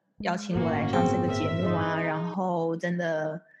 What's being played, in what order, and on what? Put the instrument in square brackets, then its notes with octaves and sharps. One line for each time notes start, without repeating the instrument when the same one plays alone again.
[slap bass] G#3
[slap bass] G1 A2 G3 [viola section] A#3 C#4 F#4
[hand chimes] B3 G#4 G5 [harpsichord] C4
[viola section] A#4 E5
[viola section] D#4 [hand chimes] G#4 D#5 C6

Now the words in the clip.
邀请我来上这个节目啊，然后真的，